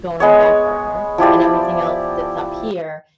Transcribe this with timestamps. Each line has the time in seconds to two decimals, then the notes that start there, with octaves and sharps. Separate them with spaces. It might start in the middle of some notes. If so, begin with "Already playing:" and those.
0.20 G#3 B3 C#5
1.18 F3 E4 G4 D5